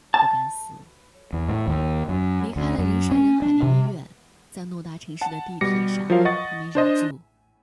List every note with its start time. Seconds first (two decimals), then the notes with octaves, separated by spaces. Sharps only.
0.14 A5
1.33 E2
1.49 A2
1.67 D#2
2.09 F#2
2.56 D2
2.78 F#2
3.11 C#4
3.42 D4
3.63 C3
5.21 F#5 A5
5.61 B2 G3 D6 A#6 C#7
6.10 F3 F#3 F4 A#4 F5
6.25 D#5 F#5 C#6 A6
6.75 D4 C5 D#5